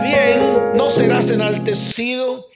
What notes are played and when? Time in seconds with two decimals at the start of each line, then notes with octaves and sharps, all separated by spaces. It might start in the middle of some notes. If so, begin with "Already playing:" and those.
Already playing: A#2 G#3 C4 F5 G#5
0.13 C#5
0.27 A#4
0.40 G#4
0.54 A#4
0.75 A#4
0.96 C3 F3 G#3 C#4 F4 G#4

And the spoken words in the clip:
bien, no serás enaltecido.